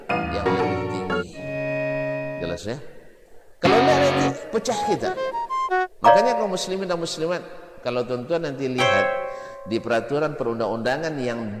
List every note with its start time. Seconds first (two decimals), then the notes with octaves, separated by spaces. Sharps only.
0.09 A1 G2 F5 D#7
0.24 D#2
0.46 F2 A#2 C#3 F#3 F#4 A#4
0.59 G2 A#2 F3 C#4 D4 A4 A#4
1.10 F#3 B3 A4 C#5 F6
1.38 C#3 D#5
3.66 C#3 F#4
4.74 G#5
5.04 F#4
5.15 C5
5.33 A#5
5.49 C6
5.70 F#4
6.04 C#5 D5 F5 A#5 D6
8.78 C5 C#5 E5 G5